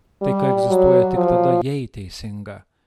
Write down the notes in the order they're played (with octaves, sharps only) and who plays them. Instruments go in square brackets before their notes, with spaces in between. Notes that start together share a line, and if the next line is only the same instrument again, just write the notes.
[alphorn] G3
F#3
F3